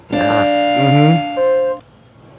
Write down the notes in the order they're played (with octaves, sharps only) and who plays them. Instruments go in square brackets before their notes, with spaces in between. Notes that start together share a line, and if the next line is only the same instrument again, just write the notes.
[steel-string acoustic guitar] D4 [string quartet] F5
[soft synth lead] C5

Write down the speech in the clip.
Nah. Mm-hmm.